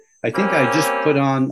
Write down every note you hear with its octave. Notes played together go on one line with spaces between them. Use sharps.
G3 A#3 C4 C#4